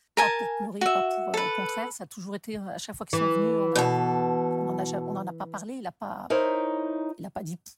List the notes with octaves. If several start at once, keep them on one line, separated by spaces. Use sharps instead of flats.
A#4 G#5 A5
F#4 E5
A4 B4
E3
B2 A4
D#4 E4 A#4 C5 C#5